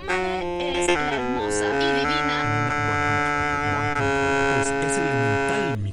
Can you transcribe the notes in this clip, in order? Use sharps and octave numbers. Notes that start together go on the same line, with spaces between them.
F#3
F3
F3
F3
D3
C#3
B2
G#2
C#3
D3
D3
D3
C#3
C#3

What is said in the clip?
madre es la hermosa y divina Elena Bonham Carter. Bonham Carter. Pues es elemental, mi